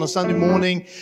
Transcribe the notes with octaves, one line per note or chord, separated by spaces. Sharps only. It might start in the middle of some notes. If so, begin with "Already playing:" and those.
F#2 E3 A3 B3 F#4
G3